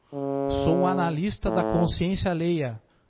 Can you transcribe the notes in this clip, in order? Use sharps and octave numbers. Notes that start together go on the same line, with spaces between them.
C#3
A2